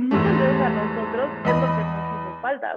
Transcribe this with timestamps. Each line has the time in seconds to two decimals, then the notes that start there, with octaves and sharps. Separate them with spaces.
0.11 E2 G#2 G3 A3
1.45 E2 D#5 B5